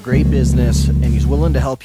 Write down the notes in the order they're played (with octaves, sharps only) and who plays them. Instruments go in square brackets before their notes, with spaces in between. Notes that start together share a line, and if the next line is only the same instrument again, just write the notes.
[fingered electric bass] C#2 F3 F#3 A#3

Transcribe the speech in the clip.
great business, and he's willing to help